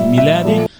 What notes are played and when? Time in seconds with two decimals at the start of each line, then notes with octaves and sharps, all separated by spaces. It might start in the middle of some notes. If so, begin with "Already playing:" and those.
Already playing: A#2 G3 E5
0.18 E5
0.45 A#2 F3 A3